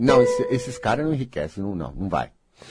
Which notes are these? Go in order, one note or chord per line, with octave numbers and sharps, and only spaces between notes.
B4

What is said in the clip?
Não, esse, esses caras não enriquecem, não, não, não vai.